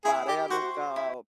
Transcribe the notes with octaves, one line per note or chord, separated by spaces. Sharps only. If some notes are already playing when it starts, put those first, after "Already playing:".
E4 G#4
G4
F#4 C5
E4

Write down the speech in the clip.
Barea nunca